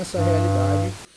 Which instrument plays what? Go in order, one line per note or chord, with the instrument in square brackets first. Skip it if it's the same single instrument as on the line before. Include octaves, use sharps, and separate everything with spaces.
[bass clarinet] G2